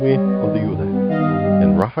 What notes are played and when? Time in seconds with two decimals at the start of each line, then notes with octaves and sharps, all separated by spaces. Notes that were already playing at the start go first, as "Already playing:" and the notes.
Already playing: C#5 D#5
0.08 G3
0.24 B3
0.42 D#3
0.58 G2
0.75 G3
0.92 B3
1.08 D#3 D#5 F5
1.25 G2
1.42 G3
1.59 B3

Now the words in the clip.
way or the other. And Rafa